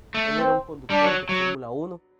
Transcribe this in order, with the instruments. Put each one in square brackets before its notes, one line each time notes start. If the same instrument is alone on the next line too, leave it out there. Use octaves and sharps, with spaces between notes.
[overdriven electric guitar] A3
[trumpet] C4
[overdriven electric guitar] G3 [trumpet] D4
[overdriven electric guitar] F#3
F#3